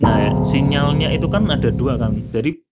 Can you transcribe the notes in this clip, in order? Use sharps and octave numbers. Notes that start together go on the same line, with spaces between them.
D1 B1 G#2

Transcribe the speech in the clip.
Nah, ya, sinyalnya itu kan ada dua kan. Jadi